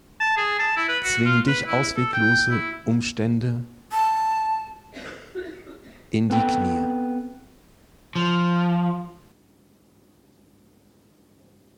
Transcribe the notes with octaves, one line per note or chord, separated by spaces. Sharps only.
A5
G#4
A5
E4
B4
F#4
F4
B4
E4
A4
G5
E4
A5
B3 C4 A4 G5
F3